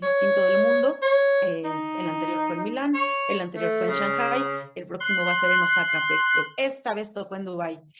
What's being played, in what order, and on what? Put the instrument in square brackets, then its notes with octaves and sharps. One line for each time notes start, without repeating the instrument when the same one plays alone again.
[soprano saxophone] C#5
C#5
D#4
[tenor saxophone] C#5
A3
C#3
[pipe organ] C6 F#6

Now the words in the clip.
distinto del mundo el anterior fue en Milán, el anterior fue en Shanghai, el próximo va a ser en Osaka, pero esta vez tocó en Dubai.